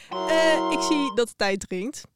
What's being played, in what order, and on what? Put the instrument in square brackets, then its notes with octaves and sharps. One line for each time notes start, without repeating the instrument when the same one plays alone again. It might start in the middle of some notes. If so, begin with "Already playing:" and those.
[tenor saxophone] F#3 [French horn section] E4 [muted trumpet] A#4 [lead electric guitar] C6